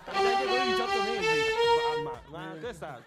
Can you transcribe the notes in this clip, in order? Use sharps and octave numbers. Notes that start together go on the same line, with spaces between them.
G4
F#4
G4
A4
A#4